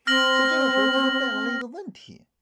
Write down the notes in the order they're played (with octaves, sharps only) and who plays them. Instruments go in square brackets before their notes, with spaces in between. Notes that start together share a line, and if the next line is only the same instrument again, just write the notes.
[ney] C4 [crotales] F6 A#6 F#7